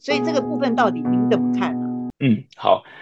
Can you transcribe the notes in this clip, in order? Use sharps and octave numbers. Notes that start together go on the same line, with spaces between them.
B2 G#4
B2
B2
B2
B2
B2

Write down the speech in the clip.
所以这个部分到底您怎么看呢？嗯，好，